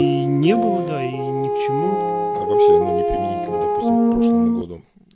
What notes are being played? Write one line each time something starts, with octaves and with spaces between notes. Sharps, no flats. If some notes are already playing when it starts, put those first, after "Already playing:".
Already playing: F4
F2 C3 F3 F4
G#4
G#2 F3
G#4
F4
G#2 F3
G#4
A#3
A#3